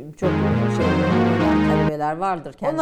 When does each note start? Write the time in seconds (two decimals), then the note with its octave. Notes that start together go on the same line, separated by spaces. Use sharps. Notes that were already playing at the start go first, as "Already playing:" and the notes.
0.22 F2 D#3 G#3
0.51 A#2 G#3
0.80 F2 D#3 F#3 C5
1.10 G#2 F3 A#3 F#4
1.39 D#2 D#3 G#3 D#4